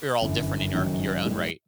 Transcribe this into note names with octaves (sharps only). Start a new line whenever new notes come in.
G1 F#2 E3
F#1 F#2 D#3 F#3
A2 G3 D#4